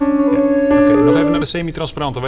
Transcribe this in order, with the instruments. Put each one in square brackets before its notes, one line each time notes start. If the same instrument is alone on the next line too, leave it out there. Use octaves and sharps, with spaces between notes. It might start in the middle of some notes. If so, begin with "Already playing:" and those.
Already playing: [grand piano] C#4 D4
[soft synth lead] C#5
B4
C#5
[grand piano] D4
[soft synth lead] G#4
A4
B4
C#5
D5